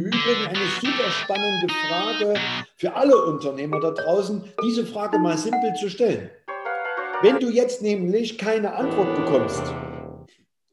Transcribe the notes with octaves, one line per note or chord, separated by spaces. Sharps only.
D3
F#3 B3
A3 G4
G#5
D#4
B2 F#3
C#6
G#4
C#5
A4
D#4
F#5
G3 C5 C#5
A#4 B4 F5 F#5
B4 F5 F#5 A5
D4 F#4 C5 C#5
A#4 D5 F#5 A#5
G#4 C5 F5 A5
D#2 A2 E3 B3 D4
D#1 E2 C3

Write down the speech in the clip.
Im Übrigen eine super spannende Frage für alle Unternehmer da draußen, diese Frage mal simpel zu stellen. Wenn du jetzt nämlich keine Antwort bekommst,